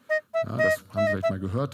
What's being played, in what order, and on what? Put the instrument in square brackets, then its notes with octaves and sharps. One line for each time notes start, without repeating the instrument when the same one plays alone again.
[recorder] D#5
E5
D#5
E5
D#5
E5